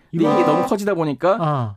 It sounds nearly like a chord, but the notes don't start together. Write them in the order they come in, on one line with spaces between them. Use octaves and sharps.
G3 B3 C4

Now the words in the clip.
네. 근데 이게 너무 커지다 보니까 아.